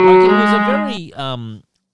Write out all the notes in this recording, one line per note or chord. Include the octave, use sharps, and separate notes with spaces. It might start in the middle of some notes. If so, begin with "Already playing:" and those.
Already playing: F#3
G#3